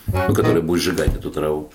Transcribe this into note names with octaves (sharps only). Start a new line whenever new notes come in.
G#2
F#2 F#3 C#4 F#4
G#2
A#2 D#3 F#3 B3 D#4